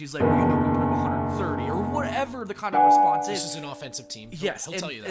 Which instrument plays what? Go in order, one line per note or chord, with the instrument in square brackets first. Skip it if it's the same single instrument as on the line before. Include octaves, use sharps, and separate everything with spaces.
[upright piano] F#1 E2 D#3 D4 B4
[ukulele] D4 B4 F#5 G#5